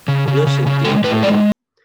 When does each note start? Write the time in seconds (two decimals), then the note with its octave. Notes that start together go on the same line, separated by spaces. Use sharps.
0.08 C#3
0.28 C#3
0.47 C#3
0.67 C#3
0.84 G#3 A4
1.04 A2 B4
1.23 G#3 D5